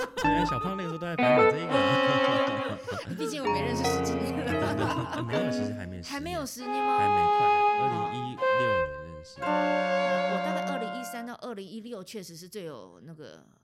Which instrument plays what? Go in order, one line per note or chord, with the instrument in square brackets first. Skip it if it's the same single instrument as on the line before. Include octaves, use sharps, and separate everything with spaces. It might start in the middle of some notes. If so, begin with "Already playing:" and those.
[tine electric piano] G#1 D4 A5
D#6
[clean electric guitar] B3 D#5
[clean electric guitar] A4 [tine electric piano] B4 E6
[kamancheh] C4 C#4
[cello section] F2 C#3 [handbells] D4 G#4 A#5
[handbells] A#4 F#5
D#4 A#4 E5
B5 C6
[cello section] B3 C#4 [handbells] G#4 D#5
[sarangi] G#4
C5
[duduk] F#3 [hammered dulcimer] D4 C5 [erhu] C#5 [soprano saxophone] F5